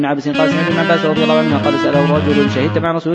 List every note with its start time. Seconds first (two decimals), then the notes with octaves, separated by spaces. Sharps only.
0.35 C#4
0.51 F3
0.71 G3
1.17 A#3
1.50 G#2
1.63 E4
1.94 E3
2.15 F#2
2.30 G#3
2.47 G#2